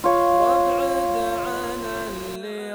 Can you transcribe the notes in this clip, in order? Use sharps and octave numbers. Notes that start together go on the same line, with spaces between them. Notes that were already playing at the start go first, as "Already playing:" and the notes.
F4 C#5